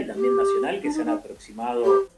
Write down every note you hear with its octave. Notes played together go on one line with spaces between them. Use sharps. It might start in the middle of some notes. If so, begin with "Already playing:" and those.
G4
D4
D#4
D#4
G4